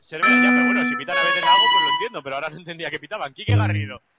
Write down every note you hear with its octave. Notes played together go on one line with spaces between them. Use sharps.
B3 E6 A6 D7
C#5
B5
G#2